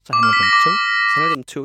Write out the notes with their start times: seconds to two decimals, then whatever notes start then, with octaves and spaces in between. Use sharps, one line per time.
0.13 D6
0.23 F6
0.33 B6
0.43 A#6
0.53 D6